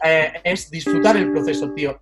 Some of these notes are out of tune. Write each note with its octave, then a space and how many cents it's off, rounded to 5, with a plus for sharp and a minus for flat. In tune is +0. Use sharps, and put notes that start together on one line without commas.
D4 +0 G4 +0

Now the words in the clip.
Eh, es disfrutar el proceso, tío.